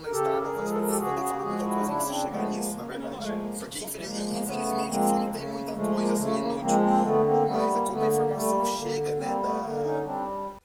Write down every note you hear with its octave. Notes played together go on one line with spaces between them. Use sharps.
A#4
C#3 G4 A4
G#4 A#4
F3 G#3
A4
A#4
G4 A4
C#3 F#4 G#4
F#4 G#4
G4
F3 G#3 F#4 G#4
E4 F#4
D#4
C#3 D4 E4
C4 D4
F3 G#3 A3 B3
A#3
C#3 A#3
A#3
F3 G#3 A3
B3
A#3
C#3
F3 G#3 A#3
A#3
C#3 A3 B3
F3 G#3 A#3 C4
C#3
A3
A#3
A#3
F3 G#3 A3
A#3
C#3 A3
A#3
F3 G#3 A#3 C4
A#3 C4
A#3
D3 A3 B3
A#3 C4
G3 A3 B3
A#3
D3 A3 B3
A#3
G3 A3
A#3
D3 A#3
G3 A#3 C4
A3 B3
D3 A#3
C#4 D#4
G3 C4 D4